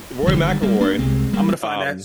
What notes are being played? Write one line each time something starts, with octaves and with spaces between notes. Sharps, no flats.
G3
G1 G2 D3 F3 G#3
D#3 G3
G3 A#3
A#3 D4
C2 C3 G#3 C4
G3 A#3